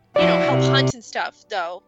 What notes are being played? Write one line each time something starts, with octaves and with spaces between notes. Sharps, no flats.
F3 E4 F#4 D5
C3